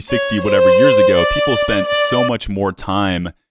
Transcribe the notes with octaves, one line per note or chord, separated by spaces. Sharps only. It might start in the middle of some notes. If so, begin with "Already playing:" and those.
C#5
C5
D5
D5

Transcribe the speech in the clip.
60, whatever years ago, people spent so much more time